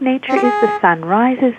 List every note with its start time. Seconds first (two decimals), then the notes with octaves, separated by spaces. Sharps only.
0.28 C4
0.36 G4
0.43 G#4